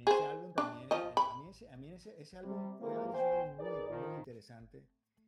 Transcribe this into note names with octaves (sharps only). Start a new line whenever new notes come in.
G#4 C5
D4
F3 D#5
B5
C3 G3
C3 E3 F3 G#3 A#3
B2 C5 G5 G#5
D#4 G#4 A#4 B4 D5
D#3 F3 D#4